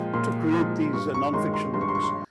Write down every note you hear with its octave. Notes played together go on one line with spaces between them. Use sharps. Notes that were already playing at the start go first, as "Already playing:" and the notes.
Already playing: A#2 F3 G#3 G5
A#2 C6
F3 G#3
G2 C#6
C#6
D#3 G#3 C6
C6
G2 C6
C#6
C6
C#6
C6